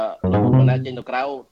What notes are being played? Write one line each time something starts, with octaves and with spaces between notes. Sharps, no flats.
F#2
G#2
B2
C3